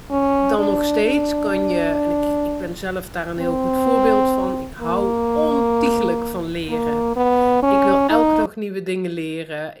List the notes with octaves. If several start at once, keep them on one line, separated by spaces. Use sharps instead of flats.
C#4
D4
D4
C4
A#3
A#3
B3
C#4
D#4